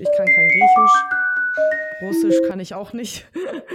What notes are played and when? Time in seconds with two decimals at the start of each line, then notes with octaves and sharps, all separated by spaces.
0.05 D5
0.27 C7
0.50 C#7
0.61 F#5
0.76 D6
0.94 G6
1.11 F#6
1.37 F#6
1.57 D#5
1.71 A#6
2.11 E4
2.30 C5